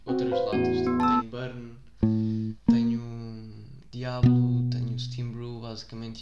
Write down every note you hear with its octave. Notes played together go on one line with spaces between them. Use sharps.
C4 F#4
B4 C5 F5
A1 E2 F#4
B3
A5 E6
A2
A#3
B2 B3